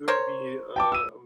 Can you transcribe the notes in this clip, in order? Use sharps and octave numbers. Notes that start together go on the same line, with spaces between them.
A#4 C5 C#5
G5 A5 D6
E6 D#7